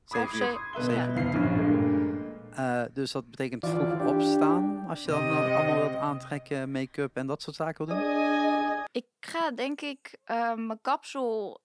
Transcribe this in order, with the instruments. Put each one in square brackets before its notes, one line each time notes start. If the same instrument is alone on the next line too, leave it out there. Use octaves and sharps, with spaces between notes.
[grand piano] B5 D6 D#6 G#6 C7
C6 D#6 G#6
B2 B4 E5 G7
F#1 E2 B3 F5 C7
A#1 G2 F3 C#4
G2 A#2 G#3 A3
[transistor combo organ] E3 F4 D5
D4 G4
[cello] C3 D#5
[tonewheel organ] D4 G#4 D#6 [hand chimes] D5 [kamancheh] D#5 [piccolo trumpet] G#5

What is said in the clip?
Zeven uur. ze- Zeven ja. denk ik dan. Eh, dus dat betekent vroeg opstaan. Als je dat nou allemaal wilt aantrekken, make-up en dat soort zaken wil doen. Ik ga denk ik eh, mijn kapsel.